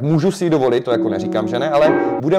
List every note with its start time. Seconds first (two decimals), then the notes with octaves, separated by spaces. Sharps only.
0.92 F#3 E4
1.85 B2 D#3 C#4 D4 F4 G#4